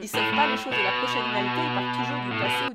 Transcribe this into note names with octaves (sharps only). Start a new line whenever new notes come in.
A2
A2
B2
A2
B2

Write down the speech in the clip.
Ils sauvent pas les choses de la prochaine réalité, ils partent toujours du passé ou